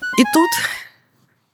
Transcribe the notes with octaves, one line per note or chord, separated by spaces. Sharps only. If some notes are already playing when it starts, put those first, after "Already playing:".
F#6
C6
G#5
A#5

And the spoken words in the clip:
И тут